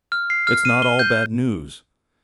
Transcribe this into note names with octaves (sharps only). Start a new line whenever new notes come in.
F6
C7
F6
D#7
G7
G6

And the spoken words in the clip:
It's not all bad news.